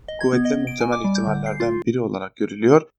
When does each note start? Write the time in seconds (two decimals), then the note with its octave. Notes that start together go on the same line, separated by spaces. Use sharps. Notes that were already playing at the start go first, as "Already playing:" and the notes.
0.08 D#5
0.20 G#6
0.33 B3
0.45 D#5
0.67 D7
0.81 G#5
0.92 D6
1.04 G3
1.15 G6
1.27 D3
1.46 C7
1.60 F4